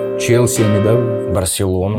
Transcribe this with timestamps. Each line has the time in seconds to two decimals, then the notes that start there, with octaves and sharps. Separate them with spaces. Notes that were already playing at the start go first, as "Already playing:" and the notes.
Already playing: A#2 G3 C4 D#4
0.56 A#2 G3 C4 D#4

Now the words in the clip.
Челси они, да? Барселону.